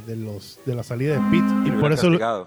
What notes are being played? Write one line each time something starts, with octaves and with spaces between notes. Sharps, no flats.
G#3 C4